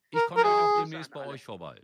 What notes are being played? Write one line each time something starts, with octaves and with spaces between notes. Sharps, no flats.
A#4
A#4
G#4